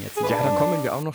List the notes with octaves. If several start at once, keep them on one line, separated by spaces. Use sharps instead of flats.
G#4
B4
D4